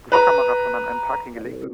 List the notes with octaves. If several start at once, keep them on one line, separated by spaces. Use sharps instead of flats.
B4 A#5